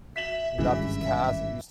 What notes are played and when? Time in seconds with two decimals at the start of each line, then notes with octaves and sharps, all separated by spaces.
0.16 E5 B6 E7 F#7
0.58 G#1 G2 C#3 E3 E5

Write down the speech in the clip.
he loved his cars. He used